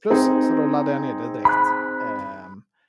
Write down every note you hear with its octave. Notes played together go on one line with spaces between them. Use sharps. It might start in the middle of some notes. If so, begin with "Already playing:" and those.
C4 D#4 G#4
B5 F#6